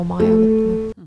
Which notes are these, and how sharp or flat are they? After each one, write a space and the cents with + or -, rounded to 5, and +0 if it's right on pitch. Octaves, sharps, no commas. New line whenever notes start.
A3 +0 A4 +0